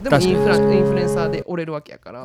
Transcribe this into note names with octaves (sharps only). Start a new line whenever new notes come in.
C#3 G#3